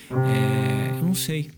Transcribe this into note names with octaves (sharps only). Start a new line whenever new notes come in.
C3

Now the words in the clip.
é. Eu não sei.